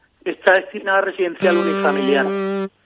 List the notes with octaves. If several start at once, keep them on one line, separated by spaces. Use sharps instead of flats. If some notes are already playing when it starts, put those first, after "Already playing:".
G3